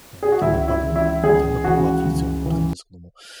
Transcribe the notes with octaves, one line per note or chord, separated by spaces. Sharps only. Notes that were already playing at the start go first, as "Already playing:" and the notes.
G#4
F#4
C#2 E4
E4
C#3 E3
E4
C#2 G#4
C#3 E3 F#4
C#2
C#3 E3